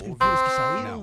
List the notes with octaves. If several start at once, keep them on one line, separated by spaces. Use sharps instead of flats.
C4 C6